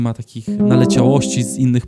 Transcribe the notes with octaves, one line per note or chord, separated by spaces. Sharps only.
G#3
G#3
E4
G3
C4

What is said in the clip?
ma takich naleciałości z innych